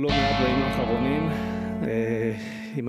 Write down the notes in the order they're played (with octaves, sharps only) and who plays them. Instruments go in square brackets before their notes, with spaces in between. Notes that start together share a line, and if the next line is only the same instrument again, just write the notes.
[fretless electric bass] G#1 [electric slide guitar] F#2 C#4 F5 [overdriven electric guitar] A3